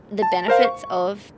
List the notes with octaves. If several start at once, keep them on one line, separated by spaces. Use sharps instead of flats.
A5
A#4 C5 F5
C#6